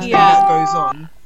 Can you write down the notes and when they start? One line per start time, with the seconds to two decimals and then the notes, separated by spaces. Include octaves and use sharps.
0.14 G4